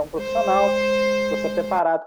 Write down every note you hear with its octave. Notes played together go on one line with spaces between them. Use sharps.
G#3 C5